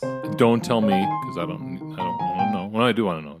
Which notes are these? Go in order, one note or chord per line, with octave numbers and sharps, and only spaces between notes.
C3 C5
D#3
A#2
F3
C3 C#5
G5
D#3 G#5
C6
C3
D#3
C3
D#3
A#2 A#5
F3 G#5
A#2 G5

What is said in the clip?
Don't tell me because I don't. I don't want to know. Well, I do want to know.